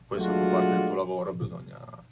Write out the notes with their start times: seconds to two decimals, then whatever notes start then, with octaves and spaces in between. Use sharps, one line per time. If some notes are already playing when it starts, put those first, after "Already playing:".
0.17 F#3 G#3 A3 D4 F4 F#4